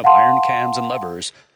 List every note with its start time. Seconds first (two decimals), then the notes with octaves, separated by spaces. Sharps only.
0.04 F5 F#5 A5 C6